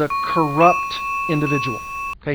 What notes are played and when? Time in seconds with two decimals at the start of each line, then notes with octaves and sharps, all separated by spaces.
0.10 C#6
0.30 C#6
0.61 E7
1.47 E7